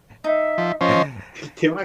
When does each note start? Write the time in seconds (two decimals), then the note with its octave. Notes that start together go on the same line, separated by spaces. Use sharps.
0.24 D#4 E5
0.58 F3
0.81 F3 C#4 C5 D#5